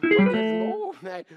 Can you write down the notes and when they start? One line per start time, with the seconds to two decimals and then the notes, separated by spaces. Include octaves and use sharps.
0.03 E4
0.11 G#4
0.19 G3
0.26 B4
0.34 A3